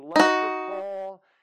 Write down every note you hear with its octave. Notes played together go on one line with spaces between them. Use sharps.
D#4 F#4